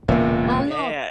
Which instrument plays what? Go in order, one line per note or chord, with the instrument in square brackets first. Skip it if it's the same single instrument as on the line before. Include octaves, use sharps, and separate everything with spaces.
[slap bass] E1 A#3 [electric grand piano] C#2 A#2 E5